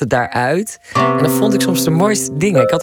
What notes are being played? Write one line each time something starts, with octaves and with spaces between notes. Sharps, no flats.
F5
C3 B3 E5 C#6 D6
C5 D#5 E6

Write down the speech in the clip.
er daaruit? En dan vond ik soms de mooiste dingen. Ik had